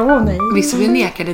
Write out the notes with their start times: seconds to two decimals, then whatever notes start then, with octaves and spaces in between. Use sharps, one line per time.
0.09 F#6
0.23 D#2
0.40 D6
0.55 D4
0.73 B3
0.88 F4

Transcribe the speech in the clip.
Åh nej. Vissa blir nekade